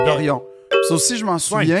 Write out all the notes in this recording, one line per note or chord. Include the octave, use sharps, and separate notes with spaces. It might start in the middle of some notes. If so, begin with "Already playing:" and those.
Already playing: G4 B4 E5 A5
G4 A#4 C#5